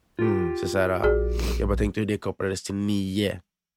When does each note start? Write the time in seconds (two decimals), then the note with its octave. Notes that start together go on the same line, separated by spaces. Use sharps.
0.19 F4 G4
1.03 A#1 F#4 G#4 D5